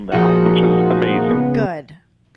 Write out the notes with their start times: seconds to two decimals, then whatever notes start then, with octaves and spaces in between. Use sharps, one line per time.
0.12 A#2 F3 G#3 D#4 F#4
1.28 C#3 G#3 B3